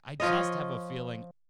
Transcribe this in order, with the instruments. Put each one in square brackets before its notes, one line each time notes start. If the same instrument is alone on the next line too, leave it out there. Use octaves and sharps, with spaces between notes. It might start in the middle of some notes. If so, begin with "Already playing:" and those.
[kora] F3 F4 C#5 D#5